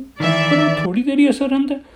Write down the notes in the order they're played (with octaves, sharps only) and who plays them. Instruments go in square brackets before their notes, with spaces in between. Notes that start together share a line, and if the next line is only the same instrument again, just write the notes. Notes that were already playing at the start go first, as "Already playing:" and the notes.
[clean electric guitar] D#3 [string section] E3 E5 [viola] D5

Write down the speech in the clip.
ਪਰ ਉਹ ਥੋੜੀ ਦੇਰ ਹੀ ਅਸਰ ਹੁੰਦਾ